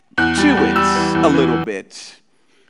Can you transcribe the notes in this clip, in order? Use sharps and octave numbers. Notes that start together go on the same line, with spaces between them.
E2 F#6
G3
E2
G3 E6
E3
E2
E3